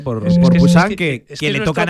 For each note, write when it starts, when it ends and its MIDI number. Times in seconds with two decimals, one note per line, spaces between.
0.24 0.80 53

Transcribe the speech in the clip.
Por, Es- es por que es- Poussin, es que, que- es que le es tocan